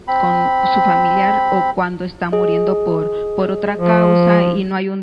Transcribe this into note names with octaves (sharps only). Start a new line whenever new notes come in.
C4 B5
G#4 D#5
F3